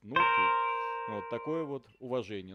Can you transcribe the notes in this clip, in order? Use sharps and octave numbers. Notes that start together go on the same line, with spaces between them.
A#4 C5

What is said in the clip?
Ну, окей. Вот такое вот уважение.